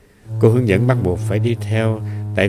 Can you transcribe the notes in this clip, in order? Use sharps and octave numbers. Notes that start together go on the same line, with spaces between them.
A2
B2
A2
G#2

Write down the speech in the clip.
Cô hướng dẫn bắt buộc phải đi theo tại